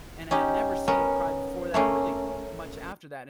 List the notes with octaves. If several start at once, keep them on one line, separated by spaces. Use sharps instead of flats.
C#4 D#4 G4
B3 C#4 A#4
A3 A#3 C#4